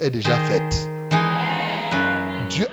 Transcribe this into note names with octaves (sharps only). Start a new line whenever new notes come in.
D#3 G#4 C5
E3 G#3 D#4 G#4
F#2 B4